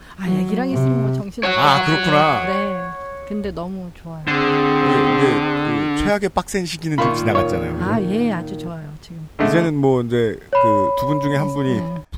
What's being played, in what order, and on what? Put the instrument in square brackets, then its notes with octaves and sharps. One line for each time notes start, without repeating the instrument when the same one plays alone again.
[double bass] F#3
C3
[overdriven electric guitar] C#5 F#5
[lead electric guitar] D3 [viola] C4 G#4
[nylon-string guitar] A#2 D#3 F4 [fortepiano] B5 C#6
[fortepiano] C#5
D3 G#3 A3
[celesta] C#5 B5